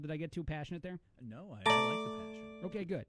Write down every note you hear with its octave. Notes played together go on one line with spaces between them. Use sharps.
A3 D5 A5 A#5 D6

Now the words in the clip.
Did I get too passionate there? no, I, I like the passion. Okay, good.